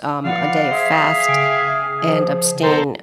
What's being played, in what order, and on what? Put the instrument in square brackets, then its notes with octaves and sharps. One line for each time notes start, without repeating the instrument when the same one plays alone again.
[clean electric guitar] F3 B4 [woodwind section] D5 F#5 [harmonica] F5
[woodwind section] G#4 [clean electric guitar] C5 [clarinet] E5
[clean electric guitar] C#3 G5 G#5
[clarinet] F3
[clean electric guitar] B1 B3 [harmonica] A4 A#4 C5